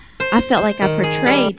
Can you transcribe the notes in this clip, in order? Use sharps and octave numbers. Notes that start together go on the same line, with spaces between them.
C5
C5
D#3
G#4
G3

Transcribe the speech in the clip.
I felt like I portrayed